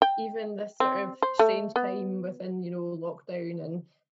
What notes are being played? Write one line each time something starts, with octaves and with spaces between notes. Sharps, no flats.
G5
C4
C5
A3
B3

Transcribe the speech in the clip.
even this sort of strange time within you know lockdown and